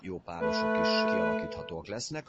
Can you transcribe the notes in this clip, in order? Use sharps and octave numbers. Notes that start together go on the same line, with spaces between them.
A3 B4